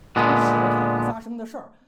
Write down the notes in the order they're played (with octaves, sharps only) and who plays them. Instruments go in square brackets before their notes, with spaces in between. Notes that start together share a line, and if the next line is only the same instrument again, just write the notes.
[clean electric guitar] A#2 D3 G#3 B3